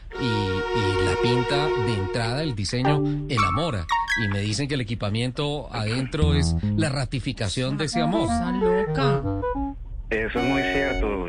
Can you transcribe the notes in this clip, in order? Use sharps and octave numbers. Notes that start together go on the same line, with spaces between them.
F#4 A#4
D3 D4 G4
C#6 D6 E6 C#7
A#5 C#6 A#6
G6 G#6 B6
E2
G#2
A#3
E4
A#3
B3
A4
D#3
C#3
G2
B4
C#4
F#2 C#4 F#4 C#5 F#5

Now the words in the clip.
Y, y la pinta de entrada, el diseño enamora. Y me dicen que el equipamiento adentro es la ratificación de ese amor. Cosa loca. Eso es muy cierto.